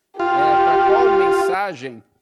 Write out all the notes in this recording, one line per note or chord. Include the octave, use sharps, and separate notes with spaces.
F4 G4